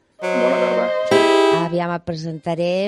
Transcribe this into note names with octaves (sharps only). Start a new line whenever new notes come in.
F#3 C5 D#5
E4 G4 G#4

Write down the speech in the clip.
Bona tarda. Aviam, et presentaré.